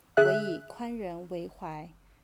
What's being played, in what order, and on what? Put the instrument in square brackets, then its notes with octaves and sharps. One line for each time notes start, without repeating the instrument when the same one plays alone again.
[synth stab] D3 G#4 E5 F#6